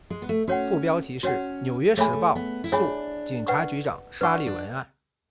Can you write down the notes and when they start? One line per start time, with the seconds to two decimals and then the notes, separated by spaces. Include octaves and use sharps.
0.10 G#3
0.22 B3
0.29 A3
0.48 C#4 F#4 C#5 F#5
1.23 C#4 F#4 C#5 F#5
1.97 A3 G#4 C#5 E5 G#5 B5
2.06 G#3
2.13 A3
2.35 B3
2.64 E4
2.72 D4 G#4 C#5 E5 G#5 B5
3.47 B4 F#5 C#6
4.21 D4 B4 F#5 C#6
4.46 D4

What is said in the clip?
副标题是《纽约时报诉警察局长沙利文案》，